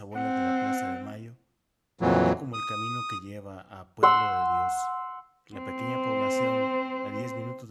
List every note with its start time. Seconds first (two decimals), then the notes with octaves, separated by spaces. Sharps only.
0.16 C4 F#5
2.01 F2 A#2 E3 F#3
2.53 D#6
4.03 F#5 C6 E6
5.56 C4 C5